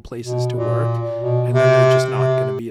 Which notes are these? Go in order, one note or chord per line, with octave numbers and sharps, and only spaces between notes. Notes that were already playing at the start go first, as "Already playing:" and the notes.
B2
A#2
B2
C3
C3